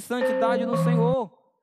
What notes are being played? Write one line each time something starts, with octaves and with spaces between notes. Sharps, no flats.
C4 C5
G3
E3